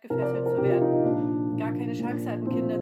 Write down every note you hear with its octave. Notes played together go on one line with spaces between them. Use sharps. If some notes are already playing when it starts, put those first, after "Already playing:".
C3 F3 A#4
D5
C5
A#4
C3 F3 G4
F4
D#4
D#4
A#2 F3 D4
A#2 F3
A#2 F3
A#2 F3 C4